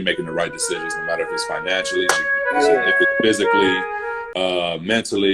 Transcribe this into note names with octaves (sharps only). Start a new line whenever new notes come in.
B4
B4
A#4
G#4
B4
A#4
C#5
C#5
B4
F#5
E5
C#5
A#4
G#4
A#4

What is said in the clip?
making the right decisions, no matter if it's financially, if it's physically, uh, mentally.